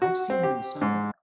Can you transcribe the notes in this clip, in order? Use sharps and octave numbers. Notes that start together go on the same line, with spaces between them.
F#4
C4
G4
G#2